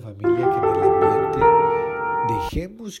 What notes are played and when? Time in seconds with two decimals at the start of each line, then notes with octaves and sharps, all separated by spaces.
0.24 F4
0.43 G4
0.63 A4
0.82 G4
1.02 A4
1.41 A#4